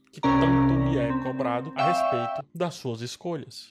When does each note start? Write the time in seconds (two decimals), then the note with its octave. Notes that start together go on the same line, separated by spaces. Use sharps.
0.23 C2 C3 C#4 A#4 D5 A#5
1.10 C4
1.78 D5 E5 F5 G5 C#6 E6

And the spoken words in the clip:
que tanto lhe é cobrado a respeito das suas escolhas.